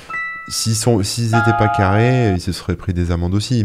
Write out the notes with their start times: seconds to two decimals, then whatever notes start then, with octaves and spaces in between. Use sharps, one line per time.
0.09 E6 B6
1.33 F5 G#5 D#6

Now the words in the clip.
S'ils n'étaient pas carrés, ils se seraient pris des amendes aussi.